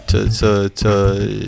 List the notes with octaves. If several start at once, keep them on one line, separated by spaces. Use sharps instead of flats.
F#2
A2
F#2
A2
G2
A2
A2